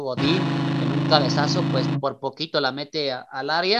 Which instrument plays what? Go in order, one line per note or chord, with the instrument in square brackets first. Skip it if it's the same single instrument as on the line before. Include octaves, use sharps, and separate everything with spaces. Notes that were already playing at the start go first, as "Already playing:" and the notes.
[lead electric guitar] C#3 E3